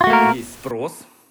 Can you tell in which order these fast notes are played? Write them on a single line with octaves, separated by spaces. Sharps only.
F4 F#4 A3 A#3 A#4